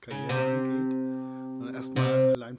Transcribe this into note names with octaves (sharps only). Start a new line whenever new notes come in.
C#3
C3
C3